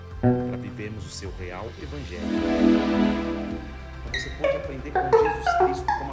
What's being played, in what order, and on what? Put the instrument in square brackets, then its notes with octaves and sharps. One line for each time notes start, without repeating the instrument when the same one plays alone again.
[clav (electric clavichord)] B2
[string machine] G#3 B3 D4 E4
[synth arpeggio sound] A#6
C#5
F#4
A4
G#5
F5
F#4
G#5